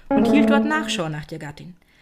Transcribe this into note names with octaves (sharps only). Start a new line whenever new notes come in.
C#4
G#3
A#3
A3